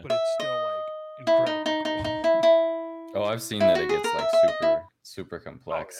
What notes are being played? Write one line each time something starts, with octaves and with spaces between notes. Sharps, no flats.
E5
D#5
E4
D#4
D#4
D#4
D#4
E4
E4
E4
F#4
G#4
A#4
E5
E5
D#5
E4